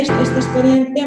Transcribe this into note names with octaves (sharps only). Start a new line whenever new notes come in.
F2 C3 E3 A3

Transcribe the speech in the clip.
esta experiencia,